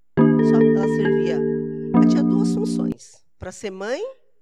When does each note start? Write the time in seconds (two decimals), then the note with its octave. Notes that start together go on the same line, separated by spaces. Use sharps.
0.17 D#3 A#3 D4 G4
0.39 A4
0.61 A4
0.83 A4
1.05 G4
1.94 F3 A#3 D4